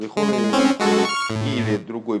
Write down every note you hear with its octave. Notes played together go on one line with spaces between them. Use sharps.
G#3
G#3
C4 C#4
G#3 F#4 A4
C#6 F6
A2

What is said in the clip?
лихола эйлам кули. Или другой